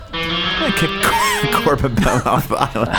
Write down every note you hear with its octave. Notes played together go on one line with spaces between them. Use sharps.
E3
F3
F#3
G3
G#3
A#3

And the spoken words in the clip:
I'm gonna kick Cor- Corben Bell off the island.